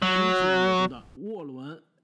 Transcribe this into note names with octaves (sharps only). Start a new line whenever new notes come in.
F#3